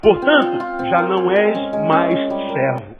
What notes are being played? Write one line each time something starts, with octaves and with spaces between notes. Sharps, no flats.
F4
C4
F4
F4
C4
A#4
G#4
G#3
C#4
G#3
C#4
C#4
G3
A#4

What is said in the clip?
Portanto, já não és mais servo.